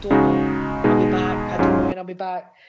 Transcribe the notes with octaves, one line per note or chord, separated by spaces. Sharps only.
C#3 G#3 D#4 F#4
B2 G#3 D#4
G#2 F#3 C#4 F4